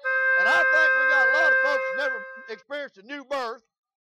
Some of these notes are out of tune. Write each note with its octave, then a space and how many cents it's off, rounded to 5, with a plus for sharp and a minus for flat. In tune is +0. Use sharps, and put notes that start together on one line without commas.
C5 +10 D#6 +35